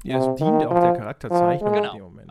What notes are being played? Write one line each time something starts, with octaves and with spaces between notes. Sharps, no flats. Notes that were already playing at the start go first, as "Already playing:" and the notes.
C3
D#3
F3
F3
G#3